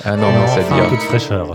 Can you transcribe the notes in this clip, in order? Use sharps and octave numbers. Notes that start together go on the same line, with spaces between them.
G4 A4 A#4 C5 D5 E5
A3 D#4 E4 A#4 B5 C#7
D3